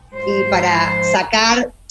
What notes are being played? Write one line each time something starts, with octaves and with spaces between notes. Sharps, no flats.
G#2 F3 C5